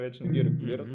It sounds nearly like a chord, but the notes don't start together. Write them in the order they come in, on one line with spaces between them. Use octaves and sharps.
F3 B2 D#3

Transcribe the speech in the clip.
вече не ги регулират, mm-hmm.